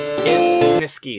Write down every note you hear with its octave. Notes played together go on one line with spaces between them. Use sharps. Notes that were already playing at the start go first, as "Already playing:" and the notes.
Already playing: D3
G4
D2 C4 F4
D3